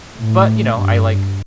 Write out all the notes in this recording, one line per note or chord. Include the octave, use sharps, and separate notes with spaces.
A2
G2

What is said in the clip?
But you know, I like